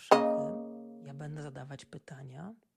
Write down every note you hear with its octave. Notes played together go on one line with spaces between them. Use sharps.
C#3 A#3 D#5